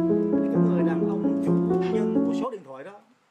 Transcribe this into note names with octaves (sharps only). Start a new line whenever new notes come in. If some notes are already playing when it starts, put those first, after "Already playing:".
Already playing: F3 E4
G#3
C#4
F3
E4
G#3
C#4
F3
F#4
A3
C#4